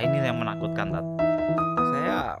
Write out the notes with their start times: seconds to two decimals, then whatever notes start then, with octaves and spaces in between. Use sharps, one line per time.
0.03 E3 E5
0.32 E3
0.61 E3
0.90 E3
1.19 D#4 E5
1.38 E5
1.48 E3
1.58 D#6
1.77 B3 D#6
2.06 D#4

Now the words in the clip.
ini yang menakutkan tat. Saya